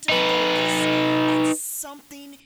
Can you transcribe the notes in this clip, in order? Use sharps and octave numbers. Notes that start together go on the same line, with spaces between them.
D#4 B4